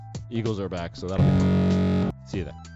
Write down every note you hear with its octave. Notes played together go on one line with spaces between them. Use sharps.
F#2 C#3